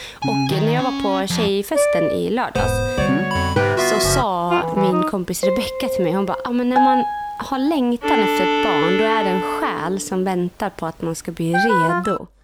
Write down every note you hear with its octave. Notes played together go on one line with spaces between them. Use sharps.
G#5
D#3
C#4
F2
D5
E1 G#2 B3 C5
D3 G3 F#4 C#5 D5 C#6
F2 B5
G#2 C3 B4 G5
B3 F4 F#4 E5
F#1 D3 F3 C#4
F4
E3
E3
D#4
C5
G#5
D4 A4
G5
B4
F4
E6